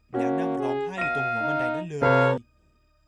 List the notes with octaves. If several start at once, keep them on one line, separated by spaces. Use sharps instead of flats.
A#3 C#4 F#4
G#4
B2 F5 A#6 D#7
D#4
C3 A4 B4 C#5 F5